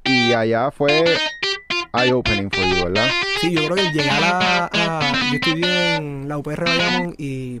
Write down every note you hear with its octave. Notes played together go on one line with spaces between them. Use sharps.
G4
F4
D4
D#4
G4
F4
D4
F4
G4
G#4
G4
D#4
F4
G4
G#4
F4
D#4
D4
G#3
G3
G#3
G3
G#3
B3
C4
B3
C4
D4
C4
G#3
B3